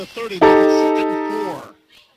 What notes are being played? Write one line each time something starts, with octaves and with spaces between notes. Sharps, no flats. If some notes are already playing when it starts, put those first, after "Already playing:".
D#4 G4 A4 A5 A#5